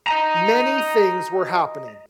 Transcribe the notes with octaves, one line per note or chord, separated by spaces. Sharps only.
D#5 A#5